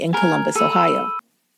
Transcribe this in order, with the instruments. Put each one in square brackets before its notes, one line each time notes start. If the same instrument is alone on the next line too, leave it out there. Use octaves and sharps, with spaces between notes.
[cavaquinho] A#4 G#5
[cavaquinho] A4 [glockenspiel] B5 E6 D#7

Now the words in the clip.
in Columbus, Ohio.